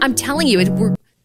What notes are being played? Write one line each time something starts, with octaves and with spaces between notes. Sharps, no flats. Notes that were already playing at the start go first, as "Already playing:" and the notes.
Already playing: B3 E4 F#4
G2
F#3 B3
C#2